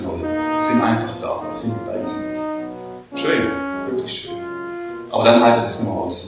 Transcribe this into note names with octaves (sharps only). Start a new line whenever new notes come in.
B2 A#3 D#4
A#2 F3 B3
F2 C#3 F#3 A#3 D#4
F4
B2 F#3 B3 D#4
B2 F#3 B3
A#2 F3 G#3 B3 C#4
F#2 D#3 G#3
F#2 C#3 G#3 F4
B2 A#3
G#2 D#3 F#3 A#4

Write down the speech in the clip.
Maul. Sind einfach da, sind bei ihm. Schön, wirklich schön. Aber dann halten sie es nur aus.